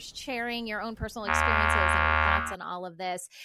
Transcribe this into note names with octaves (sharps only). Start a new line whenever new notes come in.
D#2